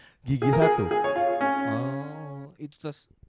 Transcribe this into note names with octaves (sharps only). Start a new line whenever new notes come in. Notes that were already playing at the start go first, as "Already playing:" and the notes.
G#4
A#4
G#4
G#4
C#5
F4
F4
C#4